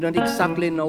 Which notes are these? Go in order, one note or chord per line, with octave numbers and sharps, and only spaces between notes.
A#3 C#4
E3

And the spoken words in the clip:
don't exactly know